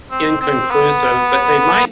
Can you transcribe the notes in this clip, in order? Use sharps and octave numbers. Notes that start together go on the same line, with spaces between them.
C4
C4
B3